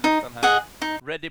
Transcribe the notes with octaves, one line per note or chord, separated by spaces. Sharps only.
D#4
G#4 D#5 F#5
D#4